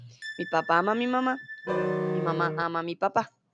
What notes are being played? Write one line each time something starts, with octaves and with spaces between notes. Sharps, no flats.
A6
D#3 F#3 B4 C5 D5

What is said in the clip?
Mi papá ama a mi mamá, mi mamá ama a mi papá,